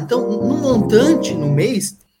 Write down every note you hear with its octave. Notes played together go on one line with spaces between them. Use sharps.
G3 A#3 F4 A#4
A#2 G3 C4 F4
C#2 C3 F3 G#3
G3 A#3 D#4 G4 C5
A#2 G3